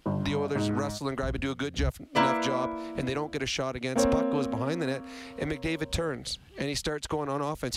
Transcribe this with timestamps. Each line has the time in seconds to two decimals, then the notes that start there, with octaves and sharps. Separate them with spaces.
0.06 G1
0.55 G#2
1.23 A#1 E3
1.38 F2
1.76 F1 C#2
2.15 A#3 E4 B4 D5
3.96 A#3 C4 C#5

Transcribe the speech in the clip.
the Oilers, Russell and Gryba do a good enough job, and they don't get a shot against. Puck goes behind the net, and McDavid turns and he starts going on offense.